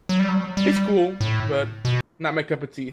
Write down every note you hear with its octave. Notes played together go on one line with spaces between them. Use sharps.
F#3
G3
F#3
G3
A2
B2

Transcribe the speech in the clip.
It's cool, but not my cup of tea.